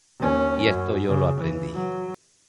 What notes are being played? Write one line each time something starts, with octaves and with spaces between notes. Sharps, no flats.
D#2 C#4
F#2
C#3
E3
F#3